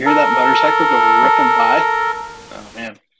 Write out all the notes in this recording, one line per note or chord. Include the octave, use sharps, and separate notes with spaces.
A4 A#4